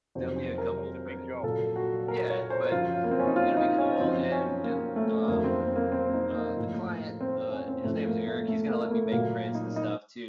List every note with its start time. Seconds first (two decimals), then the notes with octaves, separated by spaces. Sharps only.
0.15 F2 C3 D#3 F#3 C5
0.36 C5
0.58 A#4
1.43 A#2 F#3 A4
1.76 F#4
2.08 A#4
2.30 C#5
2.50 C5
2.72 F#2 F3 F4
3.04 A#3
3.11 C4
3.19 C#4
3.27 D#4
3.36 F4
3.57 D#4
3.78 C#4
4.00 F#2 F3 C4
4.31 C#4
4.64 A#3
4.96 A3
5.28 F2 D#3 F#3 A#3
5.44 C4
5.60 C4
5.76 A#3
5.92 C4
6.14 D#4
6.35 A#3
6.56 A2 F3
7.21 C4
7.37 C4
7.52 C#4
7.68 C4
7.84 A2 F3 A3
8.05 A#3
8.27 A3
8.48 A3
8.69 A#3
8.81 A3
8.91 A#3
9.12 A#2 F#3 A#3
9.55 D#4
9.76 D#4